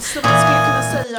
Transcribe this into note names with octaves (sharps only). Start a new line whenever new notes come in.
A#2 E3 G#5 D#6